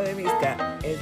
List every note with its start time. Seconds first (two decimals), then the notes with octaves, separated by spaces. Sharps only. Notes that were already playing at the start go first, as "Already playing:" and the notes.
0.25 A#3 A4 D#5
0.42 F4
0.59 C4 D#5